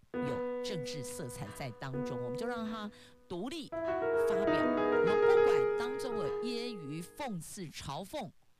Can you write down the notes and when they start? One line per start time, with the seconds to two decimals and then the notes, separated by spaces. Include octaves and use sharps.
0.14 B3
1.94 B3
3.72 E4
3.88 F#4
4.02 A#4
4.14 A#4
4.17 G#4
4.32 E4
4.47 D#4
4.62 B3
4.77 G#4
4.92 A#4
5.07 G#4
5.22 A#4
5.37 G#4
6.12 G#4